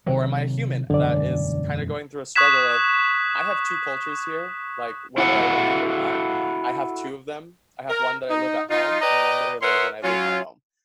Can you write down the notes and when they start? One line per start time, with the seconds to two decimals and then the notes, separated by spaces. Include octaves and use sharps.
0.06 C3 D#3 F#3
0.90 E1 F#2 D3 D5
2.36 C#6 D#6 F#6 G#6 B6 E7
5.18 E4 F#4 A4 F#5
7.90 A#4
8.30 D#4
8.70 D#4 F4
9.02 B4 D5 D#5 G5 A#5
9.62 A#4 B4 C#5 E5 F#5 C6
10.03 F#3 C#4 F4